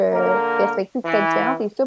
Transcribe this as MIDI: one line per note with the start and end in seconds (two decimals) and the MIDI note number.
0.13 0.77 50
0.13 0.77 58
0.13 0.77 70
1.05 1.55 52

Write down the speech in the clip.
euh, perspectives très différentes. Et ça,